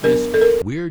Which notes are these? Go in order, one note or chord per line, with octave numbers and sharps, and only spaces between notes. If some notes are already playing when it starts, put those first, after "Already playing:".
F#3 B3 D4 A#4
A4
A#4